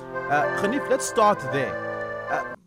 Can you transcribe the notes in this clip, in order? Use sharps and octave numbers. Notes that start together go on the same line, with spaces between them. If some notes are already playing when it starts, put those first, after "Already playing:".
Already playing: C3 F3
C5
C5
D5
C5
A2 E3 C5
B4
C5
D5
B2 C5